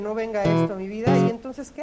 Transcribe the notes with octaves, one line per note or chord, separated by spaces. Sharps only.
B2 E3
C#3 F#3